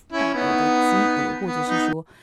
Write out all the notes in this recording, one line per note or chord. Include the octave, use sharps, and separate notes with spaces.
C#4 E4
B3 D#4
B3
B3 D#4